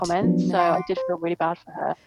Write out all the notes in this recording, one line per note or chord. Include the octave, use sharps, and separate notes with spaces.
F3 F#3 B3 D4
F#5 C6 D6
C5